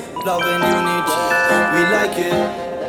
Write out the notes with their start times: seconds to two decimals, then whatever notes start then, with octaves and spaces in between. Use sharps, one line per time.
0.16 B5
0.39 E6 G6 D7 G7
0.62 A5
0.85 D6 G6
1.08 B5
1.30 F#6 A6 E7
1.53 D6
1.76 F#6 A6 C7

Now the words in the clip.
Love and unity. We like it.